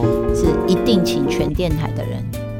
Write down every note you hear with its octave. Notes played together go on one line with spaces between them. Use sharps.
A#2 G#4
G#4
F#3 A#3 F#4
F4
A#2
F#3 A#3